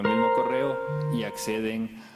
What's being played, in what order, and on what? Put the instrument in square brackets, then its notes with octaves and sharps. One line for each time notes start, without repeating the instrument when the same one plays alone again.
[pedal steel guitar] A#4 C5 A#5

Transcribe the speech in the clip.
el mismo correo y acceden